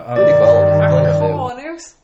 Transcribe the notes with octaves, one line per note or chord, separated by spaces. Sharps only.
G2 D#3 D5